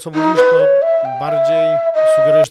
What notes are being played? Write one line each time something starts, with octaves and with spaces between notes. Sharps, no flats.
D#4
B4
C#5
E5
G5
E5
D#5